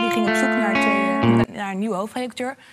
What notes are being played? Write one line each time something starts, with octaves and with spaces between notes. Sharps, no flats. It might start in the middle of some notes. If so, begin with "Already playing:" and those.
Already playing: F4
A3
C#4
A#2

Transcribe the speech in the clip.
die ging op zoek naar, twee, naar een nieuwe hoofdredacteur.